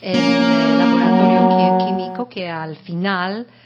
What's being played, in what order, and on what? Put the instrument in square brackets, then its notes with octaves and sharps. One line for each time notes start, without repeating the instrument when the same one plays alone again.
[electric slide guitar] A#3 [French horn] C#4
[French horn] F#3